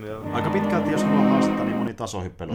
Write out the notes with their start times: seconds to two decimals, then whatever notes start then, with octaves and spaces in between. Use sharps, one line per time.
0.20 G2 D#3 G#3 B3 D4
0.96 E3 G#3 C4 D#4 F#4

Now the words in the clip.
Joo. Aika pitkälti, jos haluaa haastetta, niin moni tasohyppely.